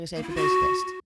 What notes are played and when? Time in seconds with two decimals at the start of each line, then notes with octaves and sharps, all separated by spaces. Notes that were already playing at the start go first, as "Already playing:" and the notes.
0.16 A#3
0.23 E4
0.29 F4
0.36 F#4